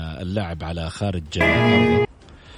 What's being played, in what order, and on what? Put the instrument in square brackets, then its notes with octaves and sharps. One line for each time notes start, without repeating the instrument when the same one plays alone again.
[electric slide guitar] G#3 D4 E4 [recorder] G#4
[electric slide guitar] A#2